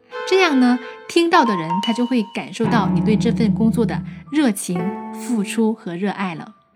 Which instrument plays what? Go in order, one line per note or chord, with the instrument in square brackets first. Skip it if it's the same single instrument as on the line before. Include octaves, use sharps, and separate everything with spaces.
[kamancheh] A4 C5 [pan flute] B4
[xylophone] A#5
C6
A#5
F#7
[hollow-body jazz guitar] D#2 E3 F#3 D4 D#5 B5
A3 F#4